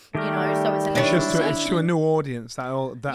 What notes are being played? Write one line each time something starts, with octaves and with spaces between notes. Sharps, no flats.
D#3 G3 A3 G4 A#4
D4 E4 C#5